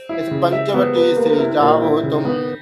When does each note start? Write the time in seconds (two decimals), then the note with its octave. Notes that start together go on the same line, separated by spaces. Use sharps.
0.09 E4
0.31 C#3
0.52 E5
0.74 B3
0.95 B4
1.17 A#3
1.39 E4
1.60 A#2
1.82 E4
2.03 C#3
2.25 B3